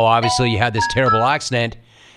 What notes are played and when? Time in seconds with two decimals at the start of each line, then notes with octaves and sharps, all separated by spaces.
0.22 E5 F#5 B5
0.78 A#5 G#6
1.06 E6 G#6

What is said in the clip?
obviously you had this terrible accident.